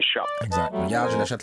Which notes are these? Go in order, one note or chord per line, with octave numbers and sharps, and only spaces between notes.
D5
B4 D#5 A5
F#3 G3 A3
D#3 C#4
F2 A#4 C5 G#5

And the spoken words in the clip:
shop. Exact. Regarde, je l'achète